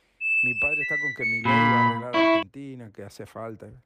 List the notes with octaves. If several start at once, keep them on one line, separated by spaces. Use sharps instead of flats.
E7
B6
C#7
A#2 B5
E4 C#6